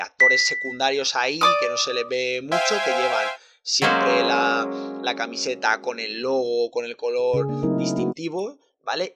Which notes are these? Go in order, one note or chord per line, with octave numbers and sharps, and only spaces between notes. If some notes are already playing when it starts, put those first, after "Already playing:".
B6
D5 D6 D#6
C5 E5 F5 G5 G#5
F#3 G#3 A#3 C#4 C5
G#4
C#3 G#4
A#3 D4
F#3 A3 C4 D#4 E4 A#4
E4
A#3 F#4 A#4 B4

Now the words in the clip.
actores secundarios ahí, que no se les ve mucho, que llevan siempre la, la camiseta con el logo, con el color distintivo, ¿vale?